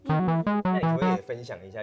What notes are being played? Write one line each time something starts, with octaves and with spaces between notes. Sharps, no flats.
D#3
F#3
E3
G#3
F#3
E3
F#3